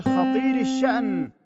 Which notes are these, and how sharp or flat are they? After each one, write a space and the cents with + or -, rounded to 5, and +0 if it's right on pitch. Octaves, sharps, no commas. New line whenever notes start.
C4 +5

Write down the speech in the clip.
خطير الشأن